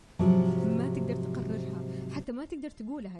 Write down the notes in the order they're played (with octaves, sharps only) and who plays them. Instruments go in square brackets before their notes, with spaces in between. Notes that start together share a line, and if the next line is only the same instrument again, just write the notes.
[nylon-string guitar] G#2 C3 F3 F#3